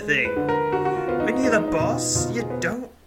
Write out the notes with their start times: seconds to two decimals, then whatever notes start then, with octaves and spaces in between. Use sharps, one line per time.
0.01 G#3
0.25 B4
0.36 D3
0.49 A#4
0.72 D3 F#4
0.85 F#4
0.96 F4
1.08 B3 F4
1.20 D#4
1.43 G#3 D#4
1.68 D#4
1.80 B2
1.91 F4
2.15 B2 F4
2.39 G#4
2.50 B3